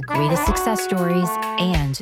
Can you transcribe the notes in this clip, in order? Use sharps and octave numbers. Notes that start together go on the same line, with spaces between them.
D4
E4
C4
D4
E4
F#4
A3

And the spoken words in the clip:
greatest success stories and